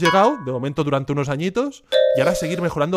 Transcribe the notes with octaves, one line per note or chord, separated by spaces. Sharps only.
B5 C#6 F#6 G#6 C#7
C5 D5 D#5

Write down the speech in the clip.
llegado, de momento durante unos añitos, y ahora seguir mejorando